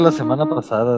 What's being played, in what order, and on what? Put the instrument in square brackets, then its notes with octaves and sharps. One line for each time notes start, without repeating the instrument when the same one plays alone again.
[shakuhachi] D#4
D#4
D#4